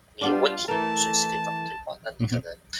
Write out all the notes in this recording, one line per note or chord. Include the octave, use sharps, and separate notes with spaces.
G3 B3 D4 F4
E3 A3 A#4 A5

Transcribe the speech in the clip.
你有问题，我们随时可以帮你退换。那你可能、